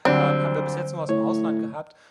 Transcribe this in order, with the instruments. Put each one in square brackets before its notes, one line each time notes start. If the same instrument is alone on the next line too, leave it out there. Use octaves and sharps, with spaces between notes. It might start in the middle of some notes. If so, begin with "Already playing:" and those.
[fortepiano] D2 G3 D4 [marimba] D3 F#3 [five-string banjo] C4
[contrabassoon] A2 [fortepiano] C#5